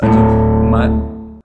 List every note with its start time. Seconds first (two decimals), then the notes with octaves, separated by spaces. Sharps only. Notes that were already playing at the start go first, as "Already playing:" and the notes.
0.02 D1 A2 A3